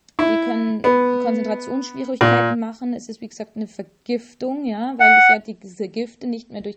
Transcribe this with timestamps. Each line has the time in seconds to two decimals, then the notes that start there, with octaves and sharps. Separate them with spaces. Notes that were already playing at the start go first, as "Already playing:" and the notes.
0.19 E4
0.84 B3
2.21 A#2
5.00 F#5